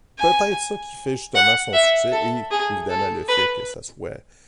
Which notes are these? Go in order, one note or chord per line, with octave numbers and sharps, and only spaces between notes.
G#5
F#5
E5
A4
G#4
A4
B4